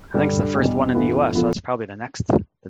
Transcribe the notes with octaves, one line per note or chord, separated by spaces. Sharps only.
G2 D3 G3
E2 B2 G3
G2 E3 B3 F4 A4
F3 B3 F4 A4